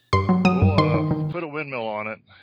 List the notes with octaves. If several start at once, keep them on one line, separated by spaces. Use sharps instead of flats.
G2 C6
F#3
F#3 D#6
G2
D#3 C6
D#3
D#3